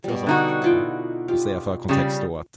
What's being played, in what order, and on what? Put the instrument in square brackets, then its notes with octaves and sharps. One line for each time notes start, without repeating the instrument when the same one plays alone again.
[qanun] B2 G3
[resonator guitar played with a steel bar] D3 D#4 F#4
[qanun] E4 F4 G5
F4 G4
[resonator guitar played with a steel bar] C#3 G3